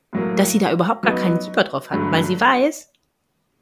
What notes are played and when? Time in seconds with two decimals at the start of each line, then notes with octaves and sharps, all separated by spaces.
0.13 A2 F#3 A#3
1.03 F#3 B3 D#4
1.93 G2 D3 F#3 A3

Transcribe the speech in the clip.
dass sie da überhaupt gar keinen Jeeper drauf hat, weil sie weiß,